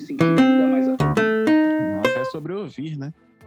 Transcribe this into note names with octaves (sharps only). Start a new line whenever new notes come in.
E3
C4
D2
A3
D#4
C5